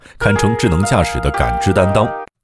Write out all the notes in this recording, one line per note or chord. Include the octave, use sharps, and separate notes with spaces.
A#4
G#4
F5
G4
D#4